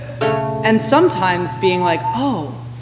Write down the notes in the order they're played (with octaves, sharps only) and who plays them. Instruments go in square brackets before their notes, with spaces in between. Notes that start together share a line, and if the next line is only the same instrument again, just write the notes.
[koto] C#3 A3 C#5
[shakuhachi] A5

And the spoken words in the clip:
And sometimes being like, oh,